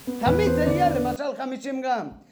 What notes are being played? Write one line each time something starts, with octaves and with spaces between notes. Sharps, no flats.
B3
E2 B4
B3 C5
D3 D5
D3
B4